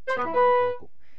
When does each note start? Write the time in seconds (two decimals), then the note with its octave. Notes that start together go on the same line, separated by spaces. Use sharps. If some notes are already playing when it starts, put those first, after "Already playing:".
0.07 C5
0.16 B3
0.25 E4
0.34 B4